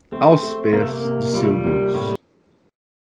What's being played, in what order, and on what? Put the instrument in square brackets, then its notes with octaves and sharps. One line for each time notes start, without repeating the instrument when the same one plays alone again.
[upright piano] A3 [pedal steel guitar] C4
[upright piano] A3
[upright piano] C3 [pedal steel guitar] A#3
[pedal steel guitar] A3
A#3
[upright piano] C3
[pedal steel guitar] G3 [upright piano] F4
[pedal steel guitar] A3
G3
[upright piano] A#3
[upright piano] A2 [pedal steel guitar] G3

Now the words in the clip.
aos pés de seu Deus.